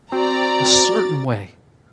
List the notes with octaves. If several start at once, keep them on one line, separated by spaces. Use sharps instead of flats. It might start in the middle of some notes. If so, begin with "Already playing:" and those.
C4 F#4 D5 A#5
A6